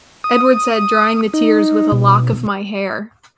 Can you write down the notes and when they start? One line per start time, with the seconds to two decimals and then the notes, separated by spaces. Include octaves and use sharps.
0.24 D#6
1.34 D#4
1.92 B2